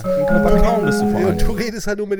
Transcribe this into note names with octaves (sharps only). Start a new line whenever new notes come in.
F#3 C#5
G#5
G#3
G#4
F3
F#3 G#5
F#3 G#4
G#3 G#4
G#3 F#5
B4
B4
C#6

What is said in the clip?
Ja, ein Und Körperclown du- bist du vor Und allen du redest halt nur mit